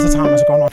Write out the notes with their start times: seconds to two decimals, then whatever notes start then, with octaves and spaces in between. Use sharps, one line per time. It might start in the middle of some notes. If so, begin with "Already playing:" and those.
Already playing: D4
0.25 D5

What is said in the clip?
så tager man så godt nok